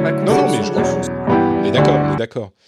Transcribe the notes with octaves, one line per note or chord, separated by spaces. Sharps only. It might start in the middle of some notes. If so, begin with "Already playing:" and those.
Already playing: D3 F#3 A3 C#4 E4
C#3 G3 D4 F#4 A4
E2 B2 F#3 C#4
G2 E3 B3 E4 G4
D2 D3 G3 D4 F#4